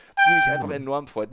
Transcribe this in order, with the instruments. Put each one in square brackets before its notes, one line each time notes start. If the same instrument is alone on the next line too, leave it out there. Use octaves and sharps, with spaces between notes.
[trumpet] G5